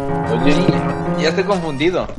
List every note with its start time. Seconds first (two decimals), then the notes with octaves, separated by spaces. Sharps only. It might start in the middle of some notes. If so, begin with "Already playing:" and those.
Already playing: C#3
0.08 E2
0.24 E2
0.41 F3
0.56 C#3
0.72 E2
0.89 E2
1.05 F3